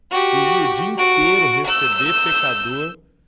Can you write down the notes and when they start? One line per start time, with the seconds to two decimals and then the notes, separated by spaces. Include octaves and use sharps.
0.11 F#4 G4
0.98 F#4 D7
1.68 E6 G6